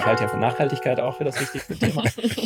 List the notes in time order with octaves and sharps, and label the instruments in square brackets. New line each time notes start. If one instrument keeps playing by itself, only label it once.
[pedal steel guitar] F#4 A4 C6 [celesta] B4 G#5 F6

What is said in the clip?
ich halte ja für Nachhaltigkeit auch für das wichtigste Thema.